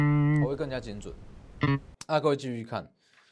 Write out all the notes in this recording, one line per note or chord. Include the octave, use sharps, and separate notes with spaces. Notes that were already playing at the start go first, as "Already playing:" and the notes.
Already playing: D3
D3
C#3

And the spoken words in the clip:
它会更加精准。那各位继续看，